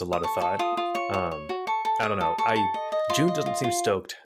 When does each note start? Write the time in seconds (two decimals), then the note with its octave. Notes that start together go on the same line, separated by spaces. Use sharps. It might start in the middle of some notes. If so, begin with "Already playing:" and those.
0.13 D#6
0.23 A4 C#6
0.41 A4
0.59 F4 D#6
0.77 F4
0.95 C#5 C#6
1.14 C#5
1.31 C#5
1.49 F#4
1.67 A4 C#6
1.85 A4
2.02 C#5 D#6
2.21 A4
2.38 A4 C#6
2.56 A4
2.74 D#5
2.92 D#5
3.10 F4 C6
3.28 D#5
3.46 F4
3.64 F4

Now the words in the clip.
a lot of thought. Um, I don't know. I Joon doesn't seem stoked